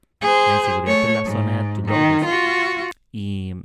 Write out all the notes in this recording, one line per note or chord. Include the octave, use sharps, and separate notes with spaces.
G#4 C5
A3 C#5
G#2
D#3
F4 F#4